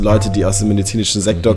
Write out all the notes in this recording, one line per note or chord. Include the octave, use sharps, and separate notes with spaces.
G2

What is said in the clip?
Leute, die aus dem medizinischen Sektor mhm.